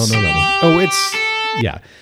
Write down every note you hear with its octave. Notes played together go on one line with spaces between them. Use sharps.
G4
A4